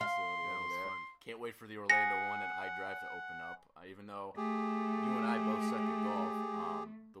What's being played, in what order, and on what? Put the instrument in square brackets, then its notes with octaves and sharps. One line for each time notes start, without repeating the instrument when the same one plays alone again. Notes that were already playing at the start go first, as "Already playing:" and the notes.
[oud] F5 [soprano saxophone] C6
[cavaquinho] G#4 [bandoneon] F#5 [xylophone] A#6 [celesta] C#7
[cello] A3 [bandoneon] G4 G#4